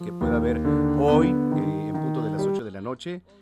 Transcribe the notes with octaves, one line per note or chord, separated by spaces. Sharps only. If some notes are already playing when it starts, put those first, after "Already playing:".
Already playing: F3
D#2
D3
B3
D#3
D#3
G3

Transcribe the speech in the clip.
que pueda ver hoy, eh, en punto de las 8 de la noche,